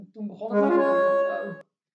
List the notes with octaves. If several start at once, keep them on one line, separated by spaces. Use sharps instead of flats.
G#3
C#4
F4
C#5